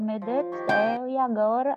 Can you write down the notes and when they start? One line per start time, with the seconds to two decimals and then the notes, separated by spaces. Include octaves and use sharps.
0.22 F3
0.52 D#3 G4 C#6
0.69 G5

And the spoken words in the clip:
Meu Deus do céu, e agora?